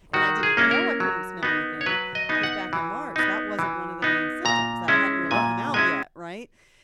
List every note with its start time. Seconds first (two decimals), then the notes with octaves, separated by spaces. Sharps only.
0.14 D#3 F#4
0.43 G#4
0.57 A#3 C#4 E4
0.71 A#4
1.00 F#3
1.43 B3 D#4
1.81 C#5
1.86 F#3 B4
2.15 D#5
2.29 B3 D#4
2.35 G#5
2.43 F#5
2.73 E3
3.16 B3 D#4
3.59 E3
4.02 B3 D#4
4.45 A#2 A#5
4.88 G#3 C#4 E4
5.31 A#2 G#5
5.74 G#3 C#4 E4 G#5